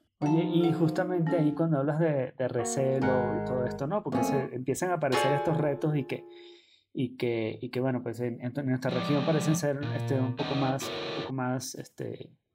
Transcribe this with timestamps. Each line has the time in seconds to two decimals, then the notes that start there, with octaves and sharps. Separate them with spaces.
0.22 F3 D#4 F#4 F5 F#5 A5
0.60 A4 F#5
1.27 C#4 A4
2.59 A#3 F#4
3.02 G#1 G#3 A#4 F#5
4.12 F2 A3 A#3 C4 C#4
5.12 F4 F#4 G#4 A4 C5 D5
8.89 F3 G#3 D5
9.82 A#2
10.39 D#3 C#4 D#4
10.82 E4 F#4 A4 A#4 C#5